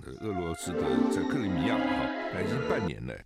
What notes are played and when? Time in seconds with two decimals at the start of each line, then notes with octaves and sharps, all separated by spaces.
0.14 F5
0.57 A#3 C4 D4 G4 A4
0.99 A#6
1.38 C4 C#4 D#4 F5 G#5 B5
1.97 F4 G#4 D#5 E5
2.28 D#2 A#3 A4 B4 F6 B6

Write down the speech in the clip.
的俄罗斯的在克里米亚了哈，哎，已经半年了。